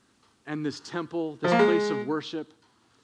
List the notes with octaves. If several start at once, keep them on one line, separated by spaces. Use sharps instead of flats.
F3
A#3
G#3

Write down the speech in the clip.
and this temple, this place of worship,